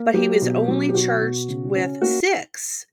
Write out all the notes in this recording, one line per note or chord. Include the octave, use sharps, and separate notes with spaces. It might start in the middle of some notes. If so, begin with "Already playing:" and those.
Already playing: A#3
F#3 G4
B2
F#3
G4
B2 F#4
B2
C#3
C#4
A#3 F#4